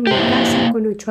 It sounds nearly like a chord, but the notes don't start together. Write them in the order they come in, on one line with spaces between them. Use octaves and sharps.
G4 C5 C#5 E4 A#3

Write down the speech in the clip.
una casa con ocho